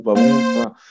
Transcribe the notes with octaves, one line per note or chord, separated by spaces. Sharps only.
A#3 C5